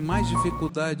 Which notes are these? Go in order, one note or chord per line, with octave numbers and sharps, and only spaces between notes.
A#1 A#2 A#3 A#5
C#6